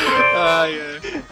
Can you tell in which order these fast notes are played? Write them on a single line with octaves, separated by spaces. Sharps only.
A4 C6 C5 D5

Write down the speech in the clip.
ai, ai.